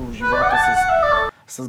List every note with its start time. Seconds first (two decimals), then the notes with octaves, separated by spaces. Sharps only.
0.22 B4
0.33 D5
0.42 F#5
0.53 A5
0.63 F#5
0.76 F#5
0.89 E5
1.03 D5
1.13 A4